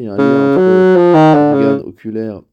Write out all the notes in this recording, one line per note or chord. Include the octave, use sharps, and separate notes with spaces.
C#3
F#3
F3
D#3
D3
C#3